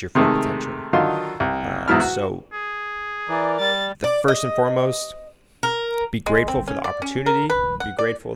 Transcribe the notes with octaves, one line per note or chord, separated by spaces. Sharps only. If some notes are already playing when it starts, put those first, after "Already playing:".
C3 D#3 G#3 A3
D3 D#3 F#3 D#4 F4 C6
C2
E2 G#2 F#3 E4 E6 F6
F#4
G#4
E3 A#4 D5
G3 A6
D5
D#5
A#4
G#3
C4
C#4
D5
C#4
A#4
B4
F#5
D5